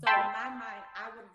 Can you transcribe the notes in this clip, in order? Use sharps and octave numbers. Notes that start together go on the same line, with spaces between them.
G5 A5 B5 C6 E6